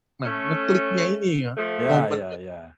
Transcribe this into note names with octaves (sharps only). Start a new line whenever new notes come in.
A3 C#4
F3 A3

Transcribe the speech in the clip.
nah ngekliknya ini ya Ya, Momen- ya, ya.